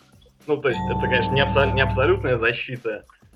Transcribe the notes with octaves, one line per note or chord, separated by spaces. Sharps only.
C2 G#2 F#3 A5